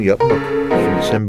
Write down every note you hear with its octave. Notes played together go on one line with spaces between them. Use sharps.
A#4
C#3 A4
F3 G#3 B3 D#4 A#4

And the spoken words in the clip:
yapmak. Şimdi sen